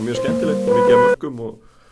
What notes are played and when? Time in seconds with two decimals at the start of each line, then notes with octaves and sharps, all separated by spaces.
0.15 C5
0.28 A#3
0.44 G3
0.67 B4
0.88 B4